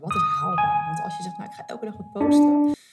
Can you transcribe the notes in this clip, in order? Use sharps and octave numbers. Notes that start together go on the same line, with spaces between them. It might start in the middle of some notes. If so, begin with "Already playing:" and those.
D#6
G#5
D4